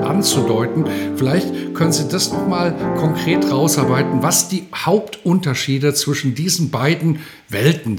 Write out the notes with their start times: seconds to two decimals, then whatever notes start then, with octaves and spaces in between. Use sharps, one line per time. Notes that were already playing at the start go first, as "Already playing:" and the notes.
Already playing: A2 E3 G3 C4 G4
0.32 A2 G3 A#3 F4
0.81 G2 D3 A3 D4
1.31 D3 F3 C4 G4
1.80 A#2 A3 D4 G4
2.31 E2 C3 G3 D4
2.80 C2 A#2 F3 C4
3.31 D3 G3 D4
3.80 C3 F3 A3